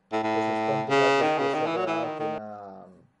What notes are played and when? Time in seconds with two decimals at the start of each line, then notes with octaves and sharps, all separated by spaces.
0.12 A2
0.24 A2
0.89 C#3
1.22 D#3
1.39 C#3
1.54 D#3
1.66 E3
1.77 F#3
1.87 E3
2.04 D#3
2.20 D#3